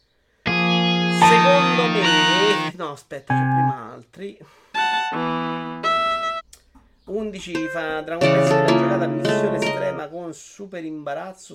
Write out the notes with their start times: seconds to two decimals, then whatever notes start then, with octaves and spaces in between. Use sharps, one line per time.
0.47 F3 A#3 G#4
1.22 D#3 A5 D#6
2.01 A#5 F#6
3.30 C3 G#5
4.74 F#5 A5
5.12 E3 B3
5.84 E5
7.55 C5
8.21 C#3 E3 D5 F#5
8.47 G#4 A4
8.68 A#3 E4 F4 G#4
9.25 G#3 A3
9.62 A#4 D#5